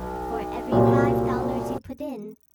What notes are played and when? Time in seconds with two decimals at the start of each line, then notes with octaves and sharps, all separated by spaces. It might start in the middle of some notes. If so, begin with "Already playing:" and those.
Already playing: B1
0.72 C2 A#2 F#3